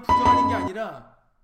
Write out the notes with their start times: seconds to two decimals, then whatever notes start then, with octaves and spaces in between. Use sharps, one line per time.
0.09 B5
0.26 B5